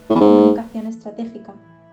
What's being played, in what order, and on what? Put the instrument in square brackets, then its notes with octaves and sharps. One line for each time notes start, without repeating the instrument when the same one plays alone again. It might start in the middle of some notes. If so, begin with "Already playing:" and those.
[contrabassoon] A2
E2
G#2